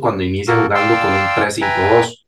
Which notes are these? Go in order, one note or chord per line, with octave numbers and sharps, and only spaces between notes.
A#3 F#4 A4 A#4
D5 F5 G5 A5 C6 E6
B4 E5 G5 G#5 A#5